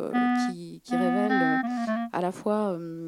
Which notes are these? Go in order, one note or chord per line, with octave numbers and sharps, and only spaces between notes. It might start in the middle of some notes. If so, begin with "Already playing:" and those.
B3
B3
C4
A#3
B3
A#3
A3
A#3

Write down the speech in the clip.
qui, révèlent à la fois